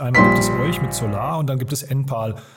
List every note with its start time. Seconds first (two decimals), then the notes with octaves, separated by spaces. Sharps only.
0.15 A#1 G3 C6 B6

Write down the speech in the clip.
Einmal gibt es euch mit Solar und dann gibt es Enpal.